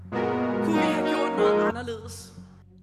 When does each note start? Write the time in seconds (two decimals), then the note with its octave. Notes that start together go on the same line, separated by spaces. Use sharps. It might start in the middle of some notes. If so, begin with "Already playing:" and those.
0.12 A#2 G#3 B3 F#4 A#4
0.74 F#3 A#3 C#4 D#4 F#4 A#4
1.06 D#4
1.37 F3 G#3 A#3 D#4 A#4